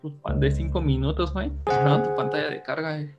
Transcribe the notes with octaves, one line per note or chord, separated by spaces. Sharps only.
C#2
G#4 C5 F#5